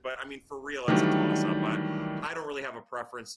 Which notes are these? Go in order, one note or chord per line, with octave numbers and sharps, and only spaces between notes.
D#3 E3 F#3 G3 A3 D4